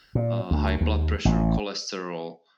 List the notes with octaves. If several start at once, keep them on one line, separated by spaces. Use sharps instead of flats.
A#2
D2
D#2
A1